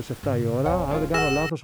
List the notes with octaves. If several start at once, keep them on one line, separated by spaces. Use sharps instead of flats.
G#2 C#3
D1 C4 C#5 F#5 G#5
G#3 F4
G#4 F#5 E6 F6 A#6 E7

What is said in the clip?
στις 7 η ώρα. Αν δεν κάνω λάθος,